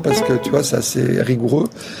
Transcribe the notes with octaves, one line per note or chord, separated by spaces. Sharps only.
G#4
A3
B4